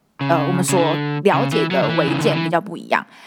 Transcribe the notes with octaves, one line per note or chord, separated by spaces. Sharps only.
C#3
C#3
D3
C#3
E3
F#3
D3
E3
C#3
D3
E3